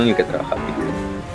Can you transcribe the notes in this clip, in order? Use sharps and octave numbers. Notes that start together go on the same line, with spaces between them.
F#4 G#4 C#5
D3 C#4
A#5
A1 D#2 A3
E2 C3 E3 C#4 D#4
G2 D4 C5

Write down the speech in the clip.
En el que trabajaba Peter.